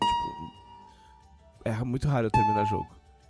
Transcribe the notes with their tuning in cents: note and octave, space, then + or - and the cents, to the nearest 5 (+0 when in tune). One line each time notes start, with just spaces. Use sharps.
A#5 +30
A5 -25